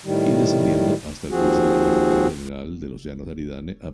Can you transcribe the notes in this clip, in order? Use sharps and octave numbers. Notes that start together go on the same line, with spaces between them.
A2 D#3 G3
D#2 F3 C4 F#4 G#4